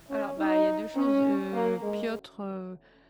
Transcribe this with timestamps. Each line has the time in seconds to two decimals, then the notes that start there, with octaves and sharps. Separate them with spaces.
0.10 C#4
0.39 D#4
0.96 C#4
1.53 A#3
1.82 G#3